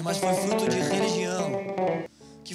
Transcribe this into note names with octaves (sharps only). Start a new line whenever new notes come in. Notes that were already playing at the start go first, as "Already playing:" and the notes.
G3
F#3
G3
A3
B2
D3
G3
A3
G3
G3
G3
F#3
E3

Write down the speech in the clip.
mas foi fruto de religião, que